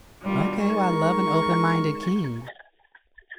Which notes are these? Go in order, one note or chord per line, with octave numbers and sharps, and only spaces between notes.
B2 D#3 G3 D4 F4
G#3 D#4 A#4 C#6